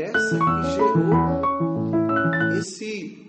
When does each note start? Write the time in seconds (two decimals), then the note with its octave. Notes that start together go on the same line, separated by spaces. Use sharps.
0.14 A3 F#6
0.31 E3
0.41 C#6
0.47 E2 E6
0.63 C#4
0.79 A3 B5
0.95 E3
1.12 E2 B5
1.27 C#4
1.43 C#4 C#6
1.60 E3
1.76 A2
1.93 E4
2.09 C#4 E6
2.16 F#6
2.24 E3
2.33 A6
2.40 A2 F#6